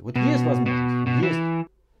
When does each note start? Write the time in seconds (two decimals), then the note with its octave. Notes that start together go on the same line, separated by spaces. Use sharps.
0.16 B2
0.66 B2
1.07 B2
1.23 E3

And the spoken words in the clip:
Вот есть возможности, есть.